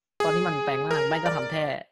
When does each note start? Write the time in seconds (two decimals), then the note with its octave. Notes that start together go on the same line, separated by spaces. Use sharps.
0.20 G#4
0.91 A#4
1.26 D5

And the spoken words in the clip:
ตอนที่มันแปลงร่างแม่งก็ทำแค่